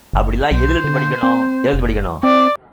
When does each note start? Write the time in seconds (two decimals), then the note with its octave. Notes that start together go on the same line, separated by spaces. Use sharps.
0.13 F#1
0.51 B1 C5
0.84 D3
1.23 C4
1.73 F1
2.23 C4 D5